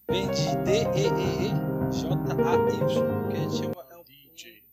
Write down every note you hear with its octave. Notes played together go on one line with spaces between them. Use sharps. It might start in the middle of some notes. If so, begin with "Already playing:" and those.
C2 A#4
C2
C#5
D#3
C3 F5
C2 D#5
C2 C5
D#3
A#4
C3
C2
C2
D#3
C3
C2
C2
D#3
C3
A#3 A#4
G#2 A#4
G3 A#4
D#3 C5
A#3 C5
G#2
G3
D#3
A#3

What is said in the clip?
Vem de D-E-E-E-J-A-Y. Que Ah, chama é um, DJ.